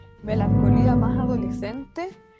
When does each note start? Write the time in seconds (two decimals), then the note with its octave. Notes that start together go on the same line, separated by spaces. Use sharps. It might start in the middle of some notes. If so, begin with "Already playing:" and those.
0.25 A1 G#2 D3 F#3 B3